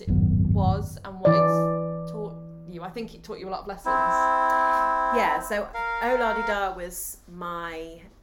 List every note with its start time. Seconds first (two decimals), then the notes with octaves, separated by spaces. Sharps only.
0.07 D1 G#1 F#2 B3
1.25 E3 D5
3.85 C4 E4
5.74 A#4 F5